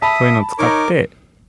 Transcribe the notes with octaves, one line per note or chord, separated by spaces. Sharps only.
E5 A5 B5 D#6
D#4 A#4 C#5 D6